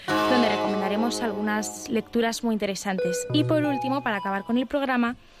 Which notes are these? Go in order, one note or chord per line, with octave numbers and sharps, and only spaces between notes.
G#2 F#4
B4
B2
G#5
B5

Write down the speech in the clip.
donde recomendaremos algunas lecturas muy interesantes. Y por último, para acabar con el programa,